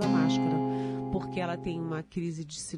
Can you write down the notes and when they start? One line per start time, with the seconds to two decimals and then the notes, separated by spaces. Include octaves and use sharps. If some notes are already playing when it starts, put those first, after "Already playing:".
0.01 C3 G#3 F4 G4 G#4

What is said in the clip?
a máscara, porque ela tem uma crise de